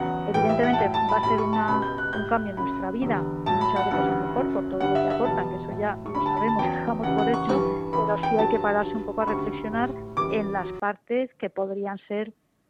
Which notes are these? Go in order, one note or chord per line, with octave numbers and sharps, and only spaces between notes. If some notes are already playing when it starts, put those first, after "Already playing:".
Already playing: E2 C#3 F#3 F#5
A2 E3 G3 G5
E5
F#5
A5
A2 F#3 G5
A5
B5
A2 G3 B5
C#6
A5
C#2 B2 G3 B5
G6
F#6
A2 G3 G6
F#2 C#3 F#3 B5
E2 D3 G3
A2 F#3 A5
B5
F#5
D2 C#3 E3 G3 F#5
F#2 C#3 F#3
G2 D3 G3 F#5
E5
E5
E2 B2 G3 A5
A2 F#3
C#6
D2 D3 G3 B5
A5
B5
A5
E2 C#3 F#3 G5
C#2 C#3 E3 G3 F#5
F#5
C#6
G2 E3 G3 C#6
C#2 C#3 E3 B5
G5
G2 F#3 A5
G2 F#3
B5
D2 C#3 G3 C#6
A2 G3
F#2 E3 G3 D6
F#3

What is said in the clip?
Evidentemente va a ser una, un cambio en nuestra vida, muchas veces a mejor por todo lo que aportan, que eso ya lo sabemos y lo damos por hecho, Mm. pero sí hay que pararse un poco a reflexionar en las partes que podrían ser